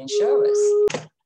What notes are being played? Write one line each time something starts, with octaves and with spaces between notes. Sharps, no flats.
G#4